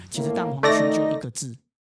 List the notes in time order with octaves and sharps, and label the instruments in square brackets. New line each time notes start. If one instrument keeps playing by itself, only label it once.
[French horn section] A2 A#3
[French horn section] D#3 D#4 [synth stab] A3 D5 A#6